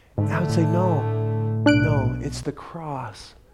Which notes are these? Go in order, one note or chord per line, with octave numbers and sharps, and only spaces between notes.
G#2 D3 A3
A2
B1 B2 D4 F#6 D7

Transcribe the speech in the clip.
And I would say, no, no, it's the cross.